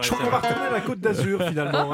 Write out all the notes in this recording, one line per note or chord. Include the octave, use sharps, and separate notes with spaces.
B2
B2
A#3
F#4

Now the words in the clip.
Je crois qu'on va retourner à la Côte d'Azur finalement.